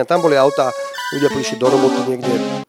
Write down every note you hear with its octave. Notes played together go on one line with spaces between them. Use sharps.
C#5
B5 F#6 G6 A6
A3 A#6
B3 C#4 D4 G4
C#3 G#3 C4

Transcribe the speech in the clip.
A tam boli autá, ľudia prišli do roboty niekde